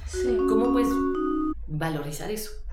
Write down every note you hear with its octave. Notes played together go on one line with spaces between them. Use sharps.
F#4
C#4
C#4
F#4
D#4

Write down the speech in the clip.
Sí. ¿Cómo puedes valorizar eso?